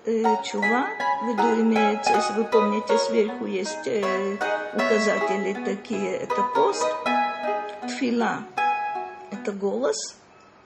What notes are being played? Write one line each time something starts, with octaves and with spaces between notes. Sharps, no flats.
C#4 F#5 A#5
A#5
E4 G#4 G#5 B5
C#4 G#5 B5
E4 G#4 F#5 A#5
C#4 E5 G#5
G#5
F#4 D#5 F#5
C#4 B4 D#5
F#4 A#4 C#5
B3
D#4 G#4
B3 C#5 E5
D#4 G#4 D#5 F#5
B3 C#5 E5
E4 G#4
B3
E4 G#4
B3 B4 D#5
A#4 C#5
D#4 G#4
B4 D#5
B3 E5 G#5
D#4 G#4
B3
F#4
B3 E5 G#5
F#4
B3